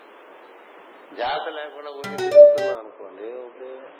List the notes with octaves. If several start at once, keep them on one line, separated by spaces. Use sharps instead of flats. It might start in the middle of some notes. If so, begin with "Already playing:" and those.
G3
F#4
D5
G4